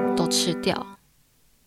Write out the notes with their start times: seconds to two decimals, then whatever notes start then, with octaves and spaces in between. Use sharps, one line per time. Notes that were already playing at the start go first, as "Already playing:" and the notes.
Already playing: G3 B3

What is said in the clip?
都吃掉，